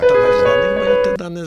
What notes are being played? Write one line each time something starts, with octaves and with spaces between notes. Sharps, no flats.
B4
G#4
B4
B4
C#5
C#5
B4